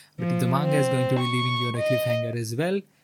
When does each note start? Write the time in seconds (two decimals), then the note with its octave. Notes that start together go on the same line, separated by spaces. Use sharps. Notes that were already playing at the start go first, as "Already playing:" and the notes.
0.20 F3
0.65 C4
1.19 C#6
1.77 D#5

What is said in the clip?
but the manga is going to be leaving you on a cliffhanger as well